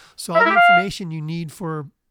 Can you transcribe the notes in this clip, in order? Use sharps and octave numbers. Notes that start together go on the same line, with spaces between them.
E5
A#4
E4
G4
F5